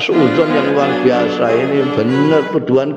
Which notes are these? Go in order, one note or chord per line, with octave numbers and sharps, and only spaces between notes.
F3 B3 D4 F4
F3 G#3 B3
F#3 B3 D4 G#4
F#3 B3 D4 A4
D3 F#3 A3 G#4
D3 G#3 D4 A4
F#3 C#4 B4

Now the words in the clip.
seuzon yang luar biasa. Ini benar tuduhan